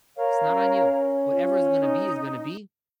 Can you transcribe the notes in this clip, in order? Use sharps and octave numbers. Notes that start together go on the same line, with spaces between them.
A#4 C#5 F5
C#4
F4
D#4